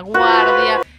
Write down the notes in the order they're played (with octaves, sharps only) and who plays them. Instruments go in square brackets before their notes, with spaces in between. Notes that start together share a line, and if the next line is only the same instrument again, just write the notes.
[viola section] F4 B4 C5 [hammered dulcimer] F#4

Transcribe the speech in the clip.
guardia,